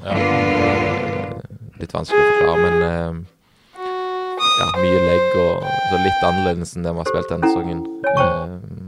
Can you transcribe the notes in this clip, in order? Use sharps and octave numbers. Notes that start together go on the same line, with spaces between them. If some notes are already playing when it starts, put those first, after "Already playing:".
G2 D3 A#3 B3 F4
G#4
G#4
F#4
D#6
C5
G5
G4 A4 C5
C#4 E4 A4 F#5 A#5
C#5 G#5
C5 G5 A5 C#6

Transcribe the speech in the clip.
ja. Mm. Eh, litt vanskelig å forklare, men eh, ja, mye legg og så litt annerledes enn det vi har spilt denne sesongen. Eh,